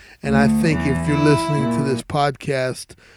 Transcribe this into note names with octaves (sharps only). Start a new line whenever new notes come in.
D2
E2 E3
E4
A#2